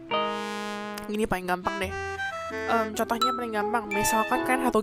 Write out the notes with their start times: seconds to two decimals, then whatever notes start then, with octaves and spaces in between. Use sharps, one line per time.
0.11 G#3 A#4 D#5
1.65 E4
1.88 G4
2.18 G5
2.31 E5
2.52 A3
3.22 E6
3.61 G#4
3.91 D#5 A5 D7
4.34 E4 F#4 C5 C#5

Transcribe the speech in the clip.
Ini paling gampang deh um, contohnya paling gampang misalkan kalian satu